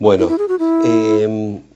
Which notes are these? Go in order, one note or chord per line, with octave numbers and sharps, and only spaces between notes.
E4
E4
G#4
F#4
E4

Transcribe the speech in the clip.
Bueno, eh,